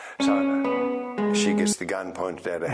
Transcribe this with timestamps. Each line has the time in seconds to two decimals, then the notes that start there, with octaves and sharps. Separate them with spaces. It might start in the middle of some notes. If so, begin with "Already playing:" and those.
0.20 C#4
0.64 B3
1.18 G#3